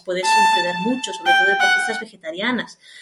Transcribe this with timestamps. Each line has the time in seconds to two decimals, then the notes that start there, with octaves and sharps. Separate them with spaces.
0.25 A5
1.26 G5
1.60 F#5